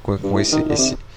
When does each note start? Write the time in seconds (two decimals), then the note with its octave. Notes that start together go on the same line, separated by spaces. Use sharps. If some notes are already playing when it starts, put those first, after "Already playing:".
0.23 G2
0.35 A2
0.52 D#3
0.70 D3
0.78 C3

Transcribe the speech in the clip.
Com, com esse, esse,